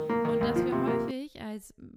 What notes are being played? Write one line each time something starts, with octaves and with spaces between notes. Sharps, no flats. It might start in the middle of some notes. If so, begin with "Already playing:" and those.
Already playing: D#3
A#3
D#3
D#2
F3
C3
A#3